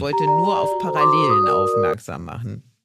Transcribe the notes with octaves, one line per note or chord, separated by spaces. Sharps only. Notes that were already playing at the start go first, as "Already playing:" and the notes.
G4 A#5
D5 A#5
G4
D5
F#4
A4 C5
C6
F#4 D6
A4 C5
F#4 D#6
A#4 D5
F#4
A#4 D5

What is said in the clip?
wollte nur auf Parallelen aufmerksam machen.